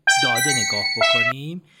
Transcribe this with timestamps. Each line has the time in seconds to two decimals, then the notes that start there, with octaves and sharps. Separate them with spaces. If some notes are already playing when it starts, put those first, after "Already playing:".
0.07 G5
0.35 B6
0.49 C#7
1.01 E5